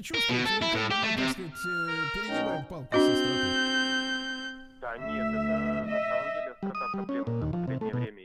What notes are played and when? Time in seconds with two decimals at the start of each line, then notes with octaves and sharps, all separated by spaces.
0.14 A#4
0.29 B2
0.46 A4
0.62 E4
0.75 A2
0.91 G4
1.03 A3
1.17 C3
1.55 F6
1.88 A#4
2.29 B1 C#4 D#4 G5
2.92 C4 D4 F#4 D#5 G6
5.00 D2 E5
5.86 D#5 E5
6.63 G3
6.75 D#6
6.94 G3
7.09 C#4
7.27 A#2
7.42 D#2
7.53 F3
7.67 C3
7.81 A3
7.93 B2